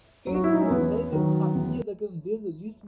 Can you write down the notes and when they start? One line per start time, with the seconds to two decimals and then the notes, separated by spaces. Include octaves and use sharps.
0.27 F#3
0.35 F#4
0.44 E4
0.53 D#4
0.61 C#4
0.70 E2 B3
1.13 D#3 F#3
1.55 E2